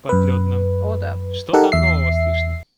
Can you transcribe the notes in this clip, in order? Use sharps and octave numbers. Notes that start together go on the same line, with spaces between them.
F#2 B4
D#4 G4 A4 A#4 F#5
E2 E5 C7